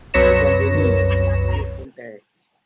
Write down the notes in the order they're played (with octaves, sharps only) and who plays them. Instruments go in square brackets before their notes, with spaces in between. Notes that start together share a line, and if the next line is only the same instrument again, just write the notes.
[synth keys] C2 F#2 B4 C#5 A#6 E7